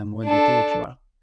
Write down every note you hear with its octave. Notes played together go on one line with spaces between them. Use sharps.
D4 A4